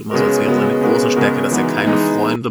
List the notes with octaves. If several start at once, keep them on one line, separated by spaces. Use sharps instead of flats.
C#3 G#3 B3 F#4 A#4
C#3 G#3 B3 F#4 A#4
C#3 G#3 B3 F#4 A#4
C#3 G#3 B3 F#4 A#4
E3 G#3 B3 D#4
E3 G#3 B3 D#4